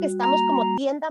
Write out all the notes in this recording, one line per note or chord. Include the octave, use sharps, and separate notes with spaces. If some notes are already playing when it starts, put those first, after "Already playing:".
Already playing: G3 F#4
A#3 A#5
G3